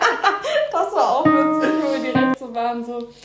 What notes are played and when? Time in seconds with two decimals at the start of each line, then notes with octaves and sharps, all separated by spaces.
1.25 D#4
2.15 C4